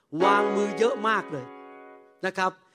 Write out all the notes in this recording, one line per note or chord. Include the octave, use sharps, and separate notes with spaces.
C#4 F#4 G#4 B4 D#5 F#5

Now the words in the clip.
วางมือเยอะมากเลยนะครับ